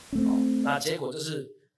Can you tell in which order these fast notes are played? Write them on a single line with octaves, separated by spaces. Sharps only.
C#4 A3 C4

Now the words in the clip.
哦，那结果就是